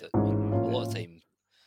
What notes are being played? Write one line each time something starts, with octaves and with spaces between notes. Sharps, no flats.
G#1 G#2 E3 G#3 C#4
A2 F3 A#3 C#4 F4
A2